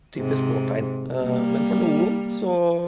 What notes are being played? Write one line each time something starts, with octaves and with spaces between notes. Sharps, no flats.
G#2 C3
G3 A#3